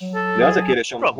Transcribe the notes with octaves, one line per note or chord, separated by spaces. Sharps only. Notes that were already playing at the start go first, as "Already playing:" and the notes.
Already playing: F#3
A4
G#4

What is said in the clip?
De az a kérdésem Bravo.